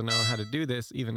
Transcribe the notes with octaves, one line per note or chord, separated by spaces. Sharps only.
E5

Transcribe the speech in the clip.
to know how to do this even